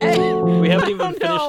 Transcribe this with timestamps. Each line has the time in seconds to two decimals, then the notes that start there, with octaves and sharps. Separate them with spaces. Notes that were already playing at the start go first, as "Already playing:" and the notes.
Already playing: F3 A3 C#4
0.16 F#4
0.43 F3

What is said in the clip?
We haven't even Oh, finished no.